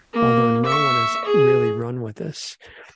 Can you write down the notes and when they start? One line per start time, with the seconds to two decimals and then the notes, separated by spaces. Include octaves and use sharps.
0.13 A#3
0.65 E5 C#6
1.25 G#4